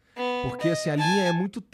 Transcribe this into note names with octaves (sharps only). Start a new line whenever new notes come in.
B3
D#5
G#5 A5